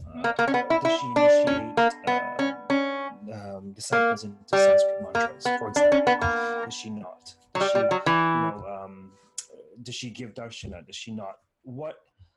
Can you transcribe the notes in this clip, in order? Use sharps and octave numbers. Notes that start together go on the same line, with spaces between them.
A#3
A#3
C#4
B3
E4
E4
D4
C#4
A#3
B3
C#4
C#4
A#3
G3
A#3
B3
D4
C#4
B3
A#3
F#3
G3
G3
F#3
E3